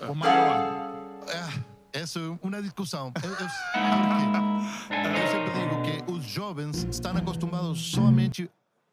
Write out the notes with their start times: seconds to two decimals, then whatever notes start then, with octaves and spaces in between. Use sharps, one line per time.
0.22 G3 C#4 G#4 A4 F5 F#5
3.74 G#3 A#3 D#4 E4 F#5
4.90 G#2 D4 A4 A#4 G#5
5.13 D#4 A#4 C5 C#5 D#5
5.54 B2 D3
6.74 A#1 F4
7.12 E2 E3
7.93 C3 A3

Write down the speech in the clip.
O maior. Ah, Essa é uma discussão. Eu, eu, por quê? Eu sempre digo que os jovens estão acostumados somente